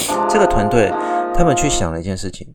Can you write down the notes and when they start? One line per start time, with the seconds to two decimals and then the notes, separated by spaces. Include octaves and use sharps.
0.08 C3 F3 G#3 D4
0.89 F3 A#3 D#4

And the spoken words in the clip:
这个团队他们去想了一件事情。